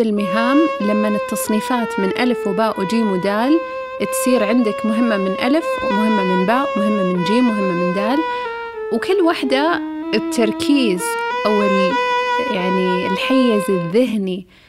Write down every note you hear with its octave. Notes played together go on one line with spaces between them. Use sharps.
C#5
C5
B4
A#4
A4
B4
C5
C5
C#5
C5
B4
C#5
B4
C5
B4
A#4
A4
G#4
D#4
E4
A#4
B4
C5
B4
B4
C5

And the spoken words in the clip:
المهام لما التصنيفات من ألف وباء وجيم ودال تصير عندك مهمة من ألف ومهمة من باء مهمة من جيم مهمة من دال. وكل واحدة التركيز أو يعني الحيز الذهني